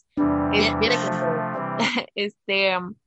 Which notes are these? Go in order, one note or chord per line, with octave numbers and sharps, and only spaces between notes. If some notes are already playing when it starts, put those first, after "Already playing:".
E2 C3 E3 G3 D4
C3 F3 A3
C3 E3 G3 C4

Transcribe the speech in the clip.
es, viene con todo. Este,